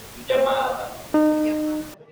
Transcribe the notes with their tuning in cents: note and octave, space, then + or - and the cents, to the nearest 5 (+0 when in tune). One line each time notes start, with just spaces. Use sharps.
D#4 -30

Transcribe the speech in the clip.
tu llamada, ¿no? y tu llamada.